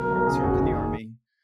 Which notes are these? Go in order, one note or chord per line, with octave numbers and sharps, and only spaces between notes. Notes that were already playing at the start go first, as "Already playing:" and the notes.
Already playing: B1 A#4
B1
A#4
C#3 G#4
F#1 F#4
D#3 G#4